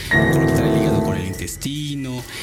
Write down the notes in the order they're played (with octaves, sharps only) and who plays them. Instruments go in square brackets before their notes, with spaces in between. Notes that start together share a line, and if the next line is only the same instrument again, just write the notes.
[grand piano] D1 E3 A#6 [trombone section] G#2 D#3 A3